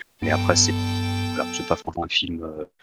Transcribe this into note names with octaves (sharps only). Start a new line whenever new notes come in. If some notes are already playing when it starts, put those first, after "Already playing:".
G2 F#3 B3 A4 G5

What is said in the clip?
Mais après, c'est voilà, pas franchement un film euh,